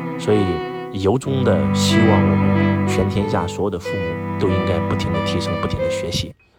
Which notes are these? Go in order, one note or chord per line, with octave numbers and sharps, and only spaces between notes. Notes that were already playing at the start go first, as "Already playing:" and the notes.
Already playing: C3 E3 B3
F#4
G2 D3 G3 B3
E4
E4
F#4
A4
G2 E3 G3 B3 B4
D5
D5
D5
C5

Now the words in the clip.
所以由衷的希望我们全天下所有的父母都应该不停的提升，不停的学习，